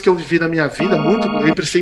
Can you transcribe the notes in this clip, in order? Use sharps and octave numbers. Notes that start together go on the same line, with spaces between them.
G#3 A#3 D#5 F5 C#6